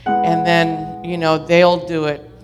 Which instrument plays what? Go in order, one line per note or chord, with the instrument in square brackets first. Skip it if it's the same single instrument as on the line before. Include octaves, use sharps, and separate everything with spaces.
[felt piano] G#3 B3 E4 [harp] F#5